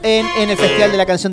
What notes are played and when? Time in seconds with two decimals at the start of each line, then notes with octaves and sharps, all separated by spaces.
0.18 F4 C6 C#6
0.58 F2 C#3 C6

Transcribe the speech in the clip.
en, en el Festival de la Canción